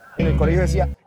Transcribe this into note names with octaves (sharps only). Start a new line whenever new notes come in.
C#2 C3 D#3 F#3
D#3 F#3
E3